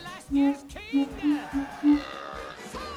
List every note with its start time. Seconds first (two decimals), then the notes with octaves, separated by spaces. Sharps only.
0.31 C#4
0.93 C#4
1.23 D4
1.54 C#4
1.83 D4